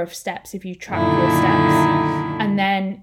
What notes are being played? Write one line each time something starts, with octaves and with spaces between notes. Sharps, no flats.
F#2 A#2 D3 D#3 A3 E4